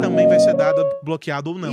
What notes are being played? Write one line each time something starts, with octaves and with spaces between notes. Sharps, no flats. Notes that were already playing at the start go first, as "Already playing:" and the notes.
Already playing: B2 F#3 A#3 C#4
D#5
C#5